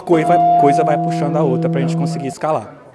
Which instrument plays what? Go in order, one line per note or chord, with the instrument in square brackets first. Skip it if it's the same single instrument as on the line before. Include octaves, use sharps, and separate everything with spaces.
[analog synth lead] E3 [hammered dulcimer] F5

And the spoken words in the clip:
coisa, coisa vai puxando a outra para a gente conseguir escalar.